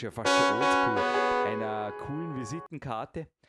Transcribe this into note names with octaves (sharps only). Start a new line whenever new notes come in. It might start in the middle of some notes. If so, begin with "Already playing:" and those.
C#4 F#4 B4
C#4 F#4 B4
B3 G#4 C#5
G#4 C#5